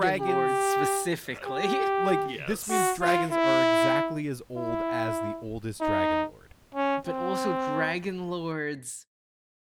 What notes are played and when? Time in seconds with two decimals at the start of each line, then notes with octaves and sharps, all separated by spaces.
0.21 G4
1.46 G4
2.70 F#4
3.01 F4
3.32 E4
4.57 E4
5.81 D#4
6.75 C#4
7.05 C4